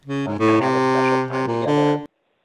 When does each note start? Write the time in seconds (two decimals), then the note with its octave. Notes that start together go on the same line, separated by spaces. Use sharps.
0.06 C#3
0.28 G#2
0.40 A2
0.61 C3
1.31 C3
1.48 A#2
1.67 D3